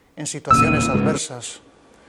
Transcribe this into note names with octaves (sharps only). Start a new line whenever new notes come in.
E1 A#2 C#3 E6 D#7
G#2 C#3 G#3